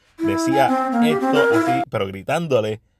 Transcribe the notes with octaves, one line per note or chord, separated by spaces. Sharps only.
E4
G#5
C4
A#3
G4
C4
A#4
E4
F5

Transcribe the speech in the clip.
Decía esto así, pero gritándole,